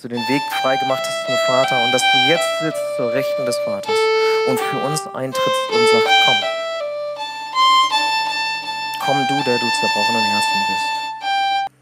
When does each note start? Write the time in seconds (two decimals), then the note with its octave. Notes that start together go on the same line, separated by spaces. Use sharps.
0.16 A5
0.53 G5
0.90 E5
1.27 E5
1.64 G5
2.01 G5
2.38 E5
2.75 D5
3.85 A4
4.59 G4
5.34 C5
5.70 A4
6.07 G5
6.44 E5
6.80 D5
7.18 A5
7.54 C6
7.92 A5
8.28 A5
8.65 A5
9.03 G5
9.39 A5
11.23 G5